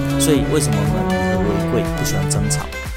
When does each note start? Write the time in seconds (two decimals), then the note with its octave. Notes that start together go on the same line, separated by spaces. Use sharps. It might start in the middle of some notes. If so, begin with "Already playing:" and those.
Already playing: C#3
0.37 D3
0.90 F#3
1.43 E3
1.95 D3